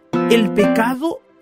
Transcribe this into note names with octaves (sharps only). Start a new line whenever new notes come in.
F3 B3 E6
C4 D5